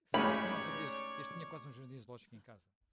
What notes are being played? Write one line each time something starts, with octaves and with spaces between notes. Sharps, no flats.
A2 G#3 C#4 D#4 G4 C#5 D5 B5